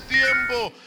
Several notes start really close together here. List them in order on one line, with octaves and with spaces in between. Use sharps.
A#6 A6 F#6 C#7 F6